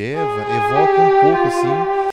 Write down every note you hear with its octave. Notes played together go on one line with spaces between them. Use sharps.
G#4
G#4
G4
F4
G4